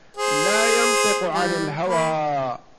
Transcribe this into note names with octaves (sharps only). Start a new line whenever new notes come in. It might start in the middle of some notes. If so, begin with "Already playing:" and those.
G#4 C5
E3 G3
A#3 B5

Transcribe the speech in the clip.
لا ينطق عن الهوى